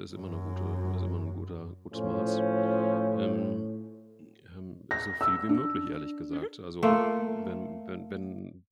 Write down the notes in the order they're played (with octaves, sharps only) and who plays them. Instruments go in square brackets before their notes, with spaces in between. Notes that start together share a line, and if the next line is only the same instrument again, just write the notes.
[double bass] F#2
[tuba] A2 [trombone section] F3 C#4 C5
[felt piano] A#6
E6
D4
[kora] A3 A#3 F4